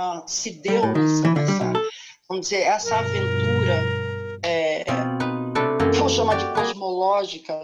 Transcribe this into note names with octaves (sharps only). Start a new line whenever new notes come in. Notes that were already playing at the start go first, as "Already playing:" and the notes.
G3
A2
D#3
E3
D3
G3
B1
A4
G2 B2 F3 A#4
B2 C4 F4
D#4 B4
C3 A3 D4 A4 B4
F#2 E3 A#3 A4
F#4 G4 D5
A#3 G#4 B4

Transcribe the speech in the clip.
se deu nessa, nessa vamos dizer, essa aventura, é, vou chamar de cosmológica,